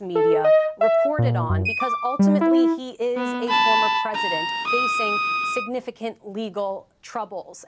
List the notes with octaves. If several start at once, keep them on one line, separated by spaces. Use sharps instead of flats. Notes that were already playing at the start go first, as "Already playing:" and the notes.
A4
D#5
E5
A#2
F#2
D#7
D6
G3
E4
B3
A5 B5
A#5
D#6